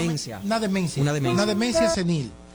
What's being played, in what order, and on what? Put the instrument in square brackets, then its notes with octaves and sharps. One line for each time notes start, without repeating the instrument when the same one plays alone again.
[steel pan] F4 D#6
[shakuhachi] E4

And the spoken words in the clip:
Demencia. Una demencia. Una demencia. Una demencia senil.